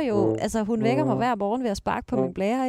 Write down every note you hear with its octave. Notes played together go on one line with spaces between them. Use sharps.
A2
C3
C3